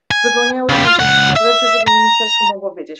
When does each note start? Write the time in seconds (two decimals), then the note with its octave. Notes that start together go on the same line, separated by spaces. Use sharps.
0.11 G#5
0.69 C#3 G3
0.85 F4 F5
1.00 C#2 F#5
1.36 E5
1.88 A#5